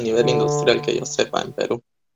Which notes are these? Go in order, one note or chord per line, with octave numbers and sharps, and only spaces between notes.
D3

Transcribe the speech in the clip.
nivel industrial que yo sepa en Perú.